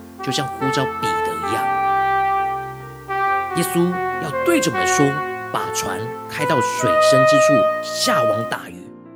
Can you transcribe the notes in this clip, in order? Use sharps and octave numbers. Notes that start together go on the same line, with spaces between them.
G4
A4
A4
G4
G4
F#4
F#4
C5
F#4
F#4
A4
B4
D#5
D#5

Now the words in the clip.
就像呼召彼得一样。耶稣要对着我们说：“把船开到水深之处，下网打鱼。”